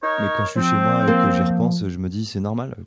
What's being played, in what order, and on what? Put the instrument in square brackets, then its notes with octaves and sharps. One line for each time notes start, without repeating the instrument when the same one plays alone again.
[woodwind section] D#4 A#4 C#5
[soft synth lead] F3 [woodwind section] C4
[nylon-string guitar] A#3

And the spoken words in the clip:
mais quand je suis chez moi et que j'y repense, je me dis c'est normal